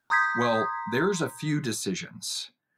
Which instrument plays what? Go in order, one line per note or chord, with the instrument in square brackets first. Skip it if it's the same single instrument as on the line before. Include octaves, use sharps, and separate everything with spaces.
[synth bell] A#5 C6 D#6 G6 G#6 B6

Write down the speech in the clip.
Well, there's a few decisions